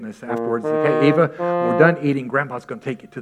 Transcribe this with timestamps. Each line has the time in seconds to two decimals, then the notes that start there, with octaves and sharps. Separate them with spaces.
0.28 A#2
0.64 D#3
1.39 F3